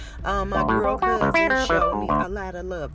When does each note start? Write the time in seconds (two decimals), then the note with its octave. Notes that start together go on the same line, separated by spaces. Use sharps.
0.55 D2
0.69 A2
0.84 C4
1.02 F#4
1.21 C#2
1.34 E4
1.50 C4
1.70 E3
1.81 D5
1.93 G#2
2.09 D2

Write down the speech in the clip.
Um, my girl cousins show me a lot of love.